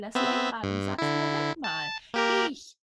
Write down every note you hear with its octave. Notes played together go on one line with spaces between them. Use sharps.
B3 C4 E5
G2
D3 E4
A5
A#3 G4 A#4